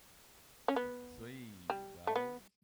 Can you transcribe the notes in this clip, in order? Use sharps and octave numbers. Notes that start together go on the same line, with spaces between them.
C#4
B3
G3
A3
B3